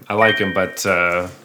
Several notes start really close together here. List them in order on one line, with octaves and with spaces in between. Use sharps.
D7 A#6 G6 G7